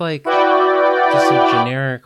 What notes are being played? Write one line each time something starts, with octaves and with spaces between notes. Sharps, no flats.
E4 F#4 B4 D5 G5